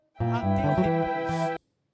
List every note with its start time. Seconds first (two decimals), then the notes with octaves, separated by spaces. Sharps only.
0.20 A#2 E4 B4 E5 G5
0.43 G2
0.64 D3
0.78 F#3
0.85 E3
1.29 E3